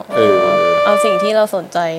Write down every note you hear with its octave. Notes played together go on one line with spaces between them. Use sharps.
D5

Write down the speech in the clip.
เออเอาสิ่งที่เราสนใจ